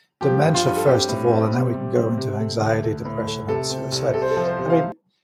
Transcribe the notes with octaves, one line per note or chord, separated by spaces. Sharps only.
F3 G4
G2
F4
G2
A4
C4 G4
A2
C4
C3
G3
C4
C3
A3
D2
A3
A2
A3
C3 A4
C4
C2
C3 A4
C5
A4
F3
C5
C3
F5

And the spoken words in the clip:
dementia first of all, and then we can go into anxiety, depression, and suicide. I mean,